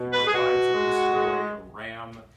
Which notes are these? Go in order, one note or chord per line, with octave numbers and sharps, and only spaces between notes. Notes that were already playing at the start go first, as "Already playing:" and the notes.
Already playing: B2
B4
G#4
B2 F#4
G#3
G#3